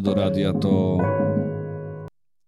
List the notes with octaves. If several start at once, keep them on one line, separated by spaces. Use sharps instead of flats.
G#2 C#5
D#3
D#3
G#2
G#2
D#3
B4
D#3 C#5
G#2
G#2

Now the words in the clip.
do radia, to